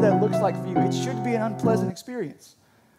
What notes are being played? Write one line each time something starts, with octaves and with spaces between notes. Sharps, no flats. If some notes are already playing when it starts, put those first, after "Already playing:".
Already playing: C3 D#3 F#3
F#5
E5
C3 F3 F#5
B2 F#3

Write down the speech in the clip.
that looks like for you, it should be an unpleasant experience.